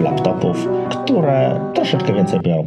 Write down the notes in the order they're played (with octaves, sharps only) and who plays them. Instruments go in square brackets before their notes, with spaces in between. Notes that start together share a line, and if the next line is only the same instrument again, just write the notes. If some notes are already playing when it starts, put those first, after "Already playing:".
Already playing: [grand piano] B2 F#3 B3 [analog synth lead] E4
[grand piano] F#4
F#3
B2
[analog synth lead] E4
[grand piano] G3 [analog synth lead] F#4
[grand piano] B2
[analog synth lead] G4
[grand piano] C4
F#4
G3
B2
C4
F#3
G4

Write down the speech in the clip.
laptopów, które troszeczkę więcej biorą